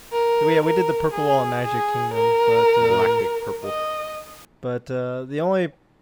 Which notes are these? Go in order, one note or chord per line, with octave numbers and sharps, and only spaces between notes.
A#4
A#4
G#4
G#4
A#4
D#5